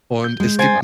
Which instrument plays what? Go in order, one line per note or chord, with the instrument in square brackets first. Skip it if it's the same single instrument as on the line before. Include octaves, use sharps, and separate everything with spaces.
[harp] G6
[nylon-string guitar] G#3
[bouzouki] C4 [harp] G#5 A6